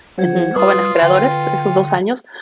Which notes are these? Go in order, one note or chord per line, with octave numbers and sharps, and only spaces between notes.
C5 F#5 G#6
G3 F4 B4 D#6
D3 G5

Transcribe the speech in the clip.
en Jóvenes Creadores, esos dos años,